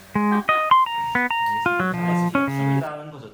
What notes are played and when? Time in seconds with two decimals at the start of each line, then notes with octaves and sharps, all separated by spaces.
0.15 G#3
0.49 D#5
0.71 C6
0.86 A#5
1.15 B3
1.31 A#5
1.66 F4
1.80 F#3
1.94 F3
2.35 C#4
2.48 C#3